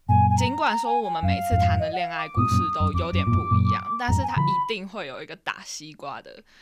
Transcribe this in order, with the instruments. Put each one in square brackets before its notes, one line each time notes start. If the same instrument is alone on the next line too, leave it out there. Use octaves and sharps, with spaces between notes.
[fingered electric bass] F#2 A#2 [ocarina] G#5
[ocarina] G#5
A#5
A#5
G#5
G#5
[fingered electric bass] F#2 [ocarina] F5
[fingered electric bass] F2 G#2
[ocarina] D#5
F#5
F5
D6
[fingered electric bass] G#2 B2 [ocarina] D#6
[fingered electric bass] F#2 A#2
F#2
[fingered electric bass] F2 [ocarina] D6
[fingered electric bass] F#2
A#2
F2 G#2
F#2 A#2
[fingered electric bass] F2 G#2 [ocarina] A#5
[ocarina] G#5
A#5
[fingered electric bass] D3 F3 [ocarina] B5